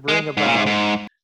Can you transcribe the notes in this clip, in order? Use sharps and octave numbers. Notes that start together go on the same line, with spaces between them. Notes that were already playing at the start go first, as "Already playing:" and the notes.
G#3
G#2
A#2
G#2
G#2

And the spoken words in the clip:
bring about